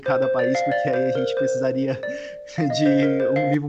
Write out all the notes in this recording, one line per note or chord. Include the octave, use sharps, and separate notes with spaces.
C5
C5
D5
F5
D5
C5
A#4
C5
D5
F5
D#5
C5
A#4
C5
F5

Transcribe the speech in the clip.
cada país, porque aí a gente precisaria de um livro